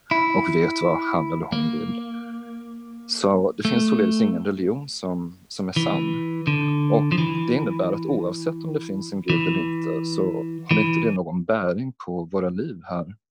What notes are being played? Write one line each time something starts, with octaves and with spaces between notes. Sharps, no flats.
E4
A#3
A3
E3
D3
F3
E3
E3
E3